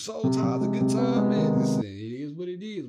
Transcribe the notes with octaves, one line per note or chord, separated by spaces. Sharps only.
C3
C3
G#3
C3
B3
G#3
D#3
C3